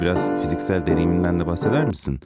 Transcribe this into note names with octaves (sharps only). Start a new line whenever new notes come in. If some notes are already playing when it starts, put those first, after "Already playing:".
Already playing: D3 G3 B3 F4
D3 G3 B3 D4 F4
D3 G3 B3 D4 F4
D3 G3 B3 D4 F4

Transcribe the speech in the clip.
Biraz fiziksel deneyiminden de bahseder misin?